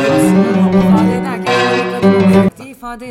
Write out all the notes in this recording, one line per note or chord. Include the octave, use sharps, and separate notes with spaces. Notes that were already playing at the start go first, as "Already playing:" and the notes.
Already playing: C3
D#3
F#3
G3
F#3
G3
F#3
D#3
F#3
A#2
G3
F#3
G3